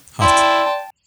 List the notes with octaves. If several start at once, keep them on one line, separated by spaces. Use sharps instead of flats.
E4 D5 G5 A5 C6